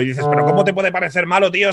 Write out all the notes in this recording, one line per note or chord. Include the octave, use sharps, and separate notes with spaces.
D3